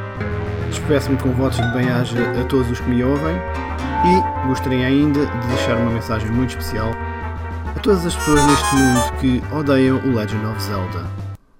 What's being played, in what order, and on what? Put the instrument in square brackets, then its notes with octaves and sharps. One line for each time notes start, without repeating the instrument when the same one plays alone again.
[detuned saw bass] E2 [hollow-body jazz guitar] G#3
[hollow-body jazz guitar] F5 F#5
D#3 F3
C4 F#4 C5
[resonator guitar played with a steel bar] C#5
F3 A#3 C4
C#3 C4 D4 F#4
A2 E3
C#4 D#4 E4 G#4 B4 C#5
[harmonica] A#4
D4 A5
D#3 A#4 D#6
G#5 C6
G5
D5 A5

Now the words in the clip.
Despeço-me com votos de bem-aja a todos os que me ouvem e gostaria ainda de deixar uma mensagem muito especial a todas as pessoas neste mundo que odeiam o Legend of Zelda.